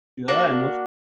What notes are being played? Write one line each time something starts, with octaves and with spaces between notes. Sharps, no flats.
A#3 D4 F#4 D5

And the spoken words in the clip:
ciudadanos,